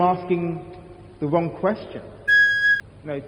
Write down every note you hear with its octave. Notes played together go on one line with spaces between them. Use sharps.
G#6